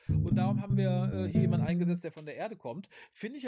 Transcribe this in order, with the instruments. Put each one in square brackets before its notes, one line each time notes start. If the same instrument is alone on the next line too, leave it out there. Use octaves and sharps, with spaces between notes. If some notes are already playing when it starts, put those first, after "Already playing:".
[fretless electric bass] D2 G2 D#3
A#2 C#3 G#3 B3
C3 G3
G2
A2 C#3 E3 A3
F3